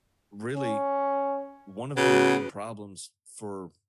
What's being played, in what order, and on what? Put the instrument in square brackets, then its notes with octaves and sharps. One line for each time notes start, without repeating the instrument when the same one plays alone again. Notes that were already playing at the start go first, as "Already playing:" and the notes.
[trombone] C#4
[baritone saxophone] C#3 [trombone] B3 [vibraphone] F#4